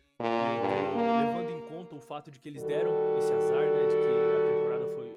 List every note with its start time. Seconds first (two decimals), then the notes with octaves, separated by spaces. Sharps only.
0.20 A#2
0.60 G2
0.95 A#3
2.57 D#3 G3 F#4 A4